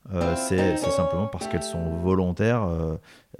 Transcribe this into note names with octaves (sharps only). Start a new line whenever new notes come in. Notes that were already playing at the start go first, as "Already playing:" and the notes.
C4 E4 F4
C4 D#4
C#4 C#5
A3 G4